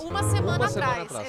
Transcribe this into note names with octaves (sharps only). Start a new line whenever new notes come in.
F2
G#2
G2
A#2
C#3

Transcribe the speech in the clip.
uma semana, Uma atrás, semana atrás.